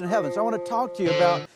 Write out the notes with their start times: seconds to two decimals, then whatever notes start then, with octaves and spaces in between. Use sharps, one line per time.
0.05 F3 D#5
1.06 D3 C5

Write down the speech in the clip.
in heaven. So I want to talk to you about